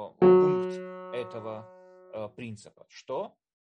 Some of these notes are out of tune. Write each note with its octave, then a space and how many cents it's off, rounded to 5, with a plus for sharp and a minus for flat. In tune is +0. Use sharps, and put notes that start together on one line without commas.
F#3 -15